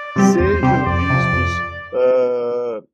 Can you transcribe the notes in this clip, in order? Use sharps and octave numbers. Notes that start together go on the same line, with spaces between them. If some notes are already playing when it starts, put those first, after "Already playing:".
Already playing: D5
C3 G3 C4 G4
E2 C5
C3 G3 C4 G4
F2 D5
C3 F3
F2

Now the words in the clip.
sejam vistos uh,